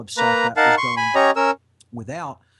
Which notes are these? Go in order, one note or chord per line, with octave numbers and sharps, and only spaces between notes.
A#3 B4 A#5
D#4 A#4 F5 F#5 A5
C6 C#6
G#5 B5
C#4 G4 C#5 D#5 A#5
C#4 A#4 E6